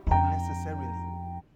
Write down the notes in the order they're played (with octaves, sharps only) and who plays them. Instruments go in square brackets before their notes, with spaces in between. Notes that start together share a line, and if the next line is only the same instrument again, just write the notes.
[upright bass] E2
[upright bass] F2 [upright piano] G5 A#5